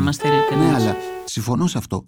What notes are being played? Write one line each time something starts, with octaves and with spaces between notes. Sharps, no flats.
A4
G4
F#4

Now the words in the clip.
είμαστε ειλικρινείς. Ναι, αλλά συμφωνώ σε αυτό.